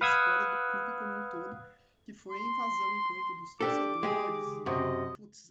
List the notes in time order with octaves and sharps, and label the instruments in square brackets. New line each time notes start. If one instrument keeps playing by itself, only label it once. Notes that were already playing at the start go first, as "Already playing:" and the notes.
[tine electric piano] B4 F5 F#5 D#6 E6 G#6
[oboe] C6
[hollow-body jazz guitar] D4 G4 A4 [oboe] D6
[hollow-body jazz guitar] G#3 G4 G#4
[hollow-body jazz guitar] F#2 C3 [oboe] D#5